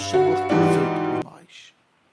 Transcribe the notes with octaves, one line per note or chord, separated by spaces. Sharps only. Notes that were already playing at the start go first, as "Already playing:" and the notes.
Already playing: G2
F#4
G#2 E3 G3